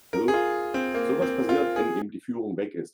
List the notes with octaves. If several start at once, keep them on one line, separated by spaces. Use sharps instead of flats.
A#4
G#4
F4
C4
A#3
C4
F4
G#4